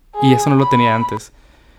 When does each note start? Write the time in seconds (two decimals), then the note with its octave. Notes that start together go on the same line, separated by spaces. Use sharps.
0.15 G#4
0.58 B5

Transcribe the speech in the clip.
Y eso no lo tenía antes.